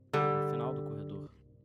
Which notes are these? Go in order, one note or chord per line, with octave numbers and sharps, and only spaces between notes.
D3 G3 G4